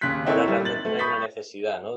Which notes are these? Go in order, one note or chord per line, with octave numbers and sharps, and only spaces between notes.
D#2 C#3 C6 F#6 B6
C4 D#4 E4 A4 A#4 C#5
G3
A6 F#7
A3
B5 C#6 D#6 G6 A6 B6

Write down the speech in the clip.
Ahora realmente no hay una necesidad, ¿no?